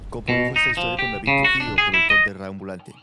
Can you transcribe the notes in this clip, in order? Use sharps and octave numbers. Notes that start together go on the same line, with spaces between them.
B2
D#4
F3
G4
C#3
F#4
D4
G#4
E4
D#5